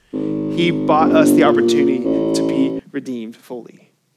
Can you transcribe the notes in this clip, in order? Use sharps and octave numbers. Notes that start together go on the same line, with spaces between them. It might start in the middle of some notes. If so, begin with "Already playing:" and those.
G#1
G1
A#2
A1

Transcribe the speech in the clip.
he bought us the opportunity to be redeemed fully.